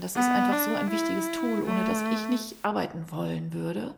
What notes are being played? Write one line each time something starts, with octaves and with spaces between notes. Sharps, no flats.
B3
D4
E4
A3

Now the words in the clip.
Das ist einfach so ein wichtiges Tool, ohne dass ich nicht arbeiten wollen würde.